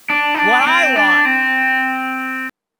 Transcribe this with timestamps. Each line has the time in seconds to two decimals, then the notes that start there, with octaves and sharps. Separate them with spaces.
0.10 D4
0.35 D#4
0.38 D4
0.60 D4
0.67 C4
0.96 D4
1.25 C4